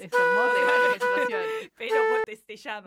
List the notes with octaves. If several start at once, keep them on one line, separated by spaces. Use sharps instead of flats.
B4
B4
A4
A4